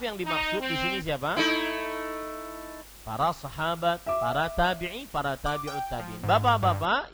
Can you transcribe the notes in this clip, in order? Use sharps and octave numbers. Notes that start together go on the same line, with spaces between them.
D#4
C4
A3 D#4 E4
E5 D6
D6
G5
F3
G#2
G2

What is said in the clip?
yang dimaksud di sini siapa? Para sahabat, para tabi'i, para tabi'ut tabi'in. Bapak-bapak,